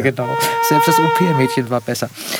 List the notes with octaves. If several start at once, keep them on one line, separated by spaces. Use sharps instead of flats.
A#4